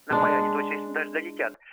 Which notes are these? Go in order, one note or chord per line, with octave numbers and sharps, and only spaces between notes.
G#3 D4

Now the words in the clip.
на поляне, то есть если даже долетят,